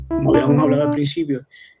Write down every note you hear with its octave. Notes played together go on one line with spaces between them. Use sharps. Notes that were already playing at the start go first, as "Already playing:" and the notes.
Already playing: C2
E4
B2 D4
B3
C4
D4